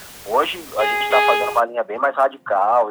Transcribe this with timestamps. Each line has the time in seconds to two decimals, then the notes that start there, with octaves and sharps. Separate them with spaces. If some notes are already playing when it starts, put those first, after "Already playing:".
0.79 G#4
1.10 G#4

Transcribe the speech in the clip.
Hoje a gente está fazendo uma linha bem mais radical.